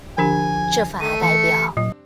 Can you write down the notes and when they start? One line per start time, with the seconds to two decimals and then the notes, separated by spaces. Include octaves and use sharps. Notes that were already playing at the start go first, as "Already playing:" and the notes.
0.18 D3 F3 D4 G4 G#5
1.01 A3 D#7
1.22 E3 C#7
1.77 A#2 F#3